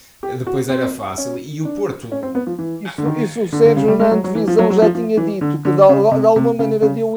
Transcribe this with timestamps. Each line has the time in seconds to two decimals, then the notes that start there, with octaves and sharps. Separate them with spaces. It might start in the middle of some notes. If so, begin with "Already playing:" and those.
0.23 G4
0.47 F#4
0.70 C4
1.18 C#4
1.65 D4
2.12 C#4
2.23 C4
2.35 B3
2.47 F3
2.59 E3
2.98 D3
3.06 D#3
3.52 D3
3.65 D3
3.77 C#3
3.88 G3
3.99 G#3
4.11 F#3
4.24 F#3
4.35 E3
4.48 F3
4.59 F#3
4.70 F#3
4.82 F3
4.95 F3
5.17 E3
5.41 D3
5.65 D3
5.89 C#3
6.11 C3
6.36 C3
6.59 C#3
6.82 C#3